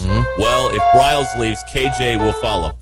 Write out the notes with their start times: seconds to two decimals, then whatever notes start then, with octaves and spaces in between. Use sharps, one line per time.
0.09 C5
0.44 C#5
0.79 F5
1.14 F#5
1.85 F#5
2.19 A4